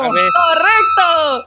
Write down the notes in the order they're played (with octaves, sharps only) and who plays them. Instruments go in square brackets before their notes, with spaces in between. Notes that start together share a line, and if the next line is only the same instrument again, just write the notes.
[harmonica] D#6 E6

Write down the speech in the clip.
¡Correcto!